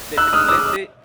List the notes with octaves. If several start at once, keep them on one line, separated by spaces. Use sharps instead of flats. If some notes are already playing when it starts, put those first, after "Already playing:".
E6 F#6
D#6 F6
D6 E6